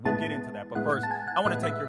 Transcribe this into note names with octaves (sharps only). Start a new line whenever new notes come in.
A2 G#3 B3 E4 A5
A2 G#3 B3 E4 F#5
F#5
A5
G#5
F#5
A2 G#3 B3 E4 F#5
E5